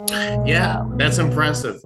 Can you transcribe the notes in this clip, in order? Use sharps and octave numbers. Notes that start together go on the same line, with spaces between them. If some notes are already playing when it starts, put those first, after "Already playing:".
Already playing: G#3
B1 A2
B1 B2 B3